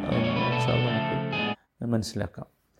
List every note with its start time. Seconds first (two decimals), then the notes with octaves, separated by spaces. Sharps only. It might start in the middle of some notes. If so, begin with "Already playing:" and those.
Already playing: F2 D3 G#3 D4
0.12 C#5
0.24 C#5
0.36 B2 A3 D4 B4
0.52 A4
0.68 A4
0.84 C#3 F3 A3
1.32 A2 G#3 B3 D4 G#4